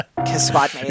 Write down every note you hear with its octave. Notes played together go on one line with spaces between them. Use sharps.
C2 F5